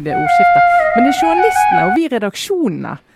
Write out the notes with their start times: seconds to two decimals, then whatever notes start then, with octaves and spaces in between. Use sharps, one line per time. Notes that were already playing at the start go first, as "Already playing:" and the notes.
0.10 F#5
0.26 F5
0.80 D#5
0.91 F5
1.07 F#5
1.18 F#5
1.22 G#5
1.39 F#5
1.56 G#5
1.72 F#5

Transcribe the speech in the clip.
det ordskiftet. Men det er journalistene og vi redaksjonene